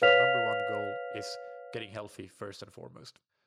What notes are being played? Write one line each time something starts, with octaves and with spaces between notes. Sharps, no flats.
B4 C#5 F5 F6 B6 F7